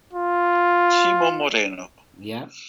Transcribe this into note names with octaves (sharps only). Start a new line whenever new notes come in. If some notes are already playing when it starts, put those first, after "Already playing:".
F4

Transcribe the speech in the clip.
Simon Moreno. Yeah.